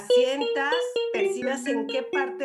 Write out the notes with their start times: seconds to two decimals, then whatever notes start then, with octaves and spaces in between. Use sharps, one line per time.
0.10 B4
0.41 A#4
0.72 B4
0.96 A#4
1.14 F#4
1.19 G4
1.42 B3
1.66 C#4
1.89 A#4
2.13 F#4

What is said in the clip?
sientas, percibas en qué parte